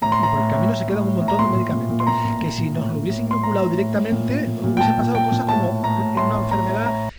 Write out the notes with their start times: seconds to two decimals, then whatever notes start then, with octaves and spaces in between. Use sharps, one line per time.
0.02 A2 A#5
0.12 C6
0.19 A2 A#5
0.37 A2
0.53 A2
0.70 A2
0.88 A2
1.04 A2
1.21 A2
1.28 A#5
1.39 A#2 C6
1.55 A#2
1.72 A#2
1.90 A#2
2.00 C6
2.07 A#2 A#5
2.25 A#2
2.42 A#2
2.58 A#2
2.75 A2
2.93 A2
3.10 A2
3.26 A2 C6
3.43 A2 A#5
3.62 A2
3.78 A2
3.96 A2
4.12 A#2
4.29 A#2
4.47 A#2
4.64 A#2
4.77 G5
4.80 A#2 A5
4.98 A#2
5.15 A#2 G5
5.32 A#2
5.49 A2 A5
5.66 A2
5.83 A2 A#5
6.00 A2
6.17 A2 C6
6.35 A2
6.51 A2 A#5
6.68 A2
6.86 A2 A#5